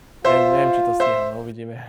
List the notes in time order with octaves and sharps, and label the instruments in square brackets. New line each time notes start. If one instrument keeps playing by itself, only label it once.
[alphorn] F4 [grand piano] C5 E5
[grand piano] C5 E5